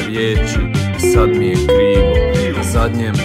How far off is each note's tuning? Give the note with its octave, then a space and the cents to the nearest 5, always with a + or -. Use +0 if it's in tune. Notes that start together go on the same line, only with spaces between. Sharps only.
F#4 -40
B4 +10